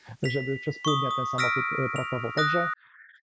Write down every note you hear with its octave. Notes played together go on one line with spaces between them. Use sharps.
B6 F7
C#6 D#6
D#6
E6 F6 A#6 B6 D7
F7
D#6 F#6 A#6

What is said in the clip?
żeby przez pół dnia ten samochód y, pracował. Także